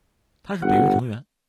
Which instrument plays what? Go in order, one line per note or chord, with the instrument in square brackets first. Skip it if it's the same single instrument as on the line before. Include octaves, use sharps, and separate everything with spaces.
[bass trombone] G1 [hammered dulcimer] F#5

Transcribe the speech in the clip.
它是北约成员，